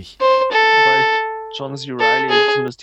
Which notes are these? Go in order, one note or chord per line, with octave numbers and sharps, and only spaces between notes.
C5
A4
A4
G#4